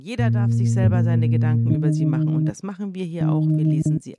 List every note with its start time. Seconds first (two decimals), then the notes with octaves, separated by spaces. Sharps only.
0.19 A#2
0.84 G#2
0.94 A#2
1.70 D#3
3.20 D#3
3.86 D#3